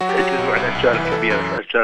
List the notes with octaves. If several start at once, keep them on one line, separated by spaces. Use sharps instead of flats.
F#3 F#4
G4
F#3 F#4
B1
C2
C2
E3
B4
E3 A4
F#2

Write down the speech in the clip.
جذوع الأشجار الكبيرة اشجار